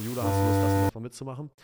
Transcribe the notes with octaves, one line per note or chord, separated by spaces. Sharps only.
G2